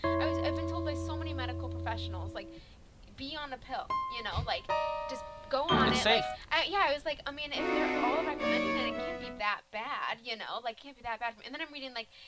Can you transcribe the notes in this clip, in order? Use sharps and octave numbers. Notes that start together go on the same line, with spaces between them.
F2 E4 C#5 C6
C6
D5 D#5 A#5
D#1 D#2 A3 F#4 D6 G7
D#5 F#5
C4 D4 D#4 F4 F#4 A4
F#2 A#3 D#4 C#5 D5
B3 E5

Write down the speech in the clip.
i was i've been told by so many medical professionals like be on a pill you know like just go on It's it safe. like I, yeah i was like i mean if they're all recommending it it can't be that bad you know like can't be that bad and then i'm reading like